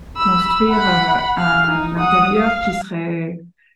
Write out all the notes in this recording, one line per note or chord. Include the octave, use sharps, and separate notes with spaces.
B5 E6
F#5 B5
F5 F6
D#4
F#5 D#6
F5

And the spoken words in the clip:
construire euh, un intérieur qui serait